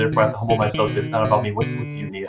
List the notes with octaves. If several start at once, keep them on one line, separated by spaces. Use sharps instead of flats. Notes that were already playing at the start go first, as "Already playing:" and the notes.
Already playing: D#3
B2
B2 D#3
D3
D#3
B2
B2
B2 D3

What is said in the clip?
therefore I have to humble myself. Say it's not about me. What what do you need?